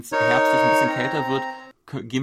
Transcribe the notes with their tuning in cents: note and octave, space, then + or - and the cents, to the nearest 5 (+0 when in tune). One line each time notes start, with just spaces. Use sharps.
D#4 +0 A#4 +0 C#5 +0
C4 +0 A#5 +0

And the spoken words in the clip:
es herbstlich ein bisschen kälter wird, gehen